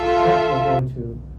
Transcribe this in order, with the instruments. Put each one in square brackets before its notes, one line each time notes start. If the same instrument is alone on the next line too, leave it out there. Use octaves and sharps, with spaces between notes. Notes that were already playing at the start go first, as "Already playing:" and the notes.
Already playing: [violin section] F4 A4 E5 [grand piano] F5